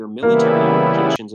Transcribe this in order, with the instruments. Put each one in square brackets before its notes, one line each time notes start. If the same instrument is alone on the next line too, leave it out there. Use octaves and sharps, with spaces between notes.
[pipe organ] C#3 E3 G3 B3 E4 [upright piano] A#3